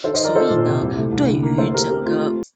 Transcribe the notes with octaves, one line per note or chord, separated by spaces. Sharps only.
D#3 A4 C5
C5 D#5
D#4
A#4 D5
F4 A4 C5
A#2
C3
C2
A3
C2
D3
A#3
A3 A4 C5
A3 G4 A#4
C4 G4 A#4
A3 F4
C4